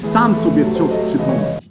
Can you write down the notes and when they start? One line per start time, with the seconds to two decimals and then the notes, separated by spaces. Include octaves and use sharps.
0.03 A2 E3 A3 G#4
0.32 A2 E3 A3
0.62 C3 F#3 A3 A4
0.75 C5
0.90 C3 F#3 A3 D#5
1.18 C#3 E3 G#3 D#5
1.29 C#5
1.38 D#5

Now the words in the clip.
sam sobie coś przypomnieć.